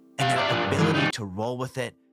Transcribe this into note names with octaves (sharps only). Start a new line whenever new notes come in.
G4 F5
E4 D5
F3 D4
G2
E3 G#3
G3 D#4